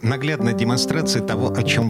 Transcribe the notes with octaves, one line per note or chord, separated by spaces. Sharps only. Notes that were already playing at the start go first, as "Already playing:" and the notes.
G4
G3
C4
G3
G2
D3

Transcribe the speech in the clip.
наглядная демонстрация того, о чем